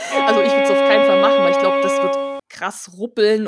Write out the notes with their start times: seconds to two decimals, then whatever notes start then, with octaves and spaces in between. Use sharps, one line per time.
0.11 C#4 C#6